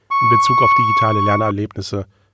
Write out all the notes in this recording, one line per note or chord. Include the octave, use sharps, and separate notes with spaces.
C#6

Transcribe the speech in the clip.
in Bezug auf digitale Lernerlebnisse,